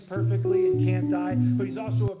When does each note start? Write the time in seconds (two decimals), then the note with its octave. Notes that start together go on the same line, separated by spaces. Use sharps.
0.16 A#2 E4
0.45 F#4
0.73 A#2 D4
1.02 D4
1.31 A#2 B3
1.60 C4
1.88 A#2